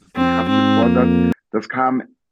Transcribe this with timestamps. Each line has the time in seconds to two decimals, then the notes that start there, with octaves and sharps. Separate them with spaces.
0.16 F2 C4
0.49 G#2 C4
0.82 F2 A#3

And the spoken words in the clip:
ist die krasseste Sportart, das kam